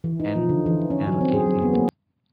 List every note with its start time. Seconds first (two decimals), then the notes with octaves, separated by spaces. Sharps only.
0.04 E3
0.20 D#4
0.36 F3
0.49 D3
0.66 E3
0.90 C#4
1.07 F#3
1.21 C4
1.34 G#4
1.46 F#3
1.62 B3
1.73 A#3